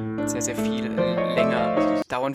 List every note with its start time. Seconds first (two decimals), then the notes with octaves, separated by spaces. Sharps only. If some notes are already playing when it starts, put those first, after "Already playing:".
Already playing: A2
0.18 D4
0.58 A3
0.97 F3 C5 D5
1.17 C#5 D#5
1.37 A3 D5 E5
1.57 D#5 F5
1.77 D#4 C#5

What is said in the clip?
sehr, sehr viel länger dauern.